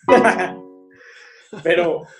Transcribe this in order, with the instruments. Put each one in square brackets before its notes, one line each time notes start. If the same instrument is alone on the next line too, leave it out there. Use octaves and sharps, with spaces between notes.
[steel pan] C#4 F#4 A#4 C#5 B5 D#6